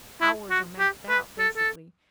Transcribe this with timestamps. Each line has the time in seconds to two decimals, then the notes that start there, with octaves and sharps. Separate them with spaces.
0.21 E4
0.50 F#4
0.79 G4
1.09 B4
1.39 A4
1.57 A4